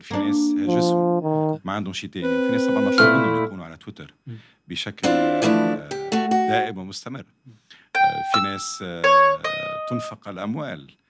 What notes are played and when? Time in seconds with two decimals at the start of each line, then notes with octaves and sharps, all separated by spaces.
0.11 A#3 D4
0.68 F3
1.23 D#3
2.22 C4 B4
2.98 A#2 A3 E4 F6
5.03 C4 D4 E4 F4
5.42 E3 F3 A3 D4 E4
5.91 G4
6.12 A3 F#4
6.31 F#4
7.95 G5
8.34 E6
9.04 C#5
9.44 D#5